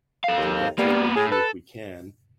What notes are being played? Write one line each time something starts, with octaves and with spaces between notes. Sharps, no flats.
A4 F5
D#2
G3 A#3 B3
A2 G#4
A4 B4